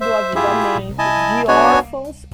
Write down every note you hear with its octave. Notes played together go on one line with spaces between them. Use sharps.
C5 E5
E4 F4 G4 G#4 E5
E4 D#5 G#5 A5
B3 D4 F#4 C#5 G#5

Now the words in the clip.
do avivamento, de órfãos